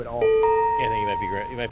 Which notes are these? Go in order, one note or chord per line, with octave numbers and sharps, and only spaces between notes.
A4
A#5